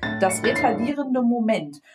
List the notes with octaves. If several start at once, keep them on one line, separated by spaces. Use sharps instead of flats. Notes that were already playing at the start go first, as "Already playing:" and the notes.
A2 A6
C#7
E3 A6
C7